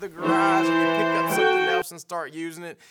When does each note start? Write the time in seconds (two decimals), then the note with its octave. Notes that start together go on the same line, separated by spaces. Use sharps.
0.23 E3 C5
1.32 F#4 A4 G5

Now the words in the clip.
the garage and you pick up something else and start using it.